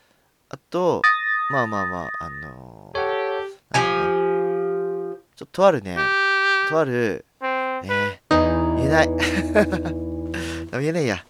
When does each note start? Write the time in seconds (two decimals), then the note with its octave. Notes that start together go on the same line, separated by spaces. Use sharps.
1.04 D#6 A6 A#6
2.95 G4 A4 C#5 F#5
3.74 F3 G4 G#5
5.97 G4
7.43 C4
7.89 B4
8.31 E2 E3 D#4